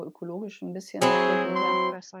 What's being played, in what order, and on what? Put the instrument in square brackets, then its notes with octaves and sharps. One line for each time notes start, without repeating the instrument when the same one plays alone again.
[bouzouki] F#3 C4 E4 [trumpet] G#4
[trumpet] C6